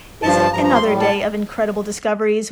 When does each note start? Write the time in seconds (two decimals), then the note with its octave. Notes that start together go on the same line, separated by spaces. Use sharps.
0.23 G2 F3 A5
0.53 G2 F3 A#5
0.64 A#5
0.74 C6
0.84 G3
0.89 A2
1.00 A5